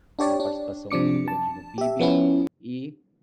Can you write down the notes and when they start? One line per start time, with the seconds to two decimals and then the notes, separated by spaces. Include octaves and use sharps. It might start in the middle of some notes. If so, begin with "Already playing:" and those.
0.19 D4 G4 C#5 D5
0.40 D4
0.91 C3 F3 D4 D6 C#7
1.28 A5
1.78 G4 E5
1.99 F3 B3 C#4 E4